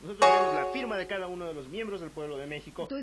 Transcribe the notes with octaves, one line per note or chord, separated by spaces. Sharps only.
F#4 G#4 C#5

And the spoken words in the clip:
Nosotros queremos la firma de cada uno de los miembros del pueblo de México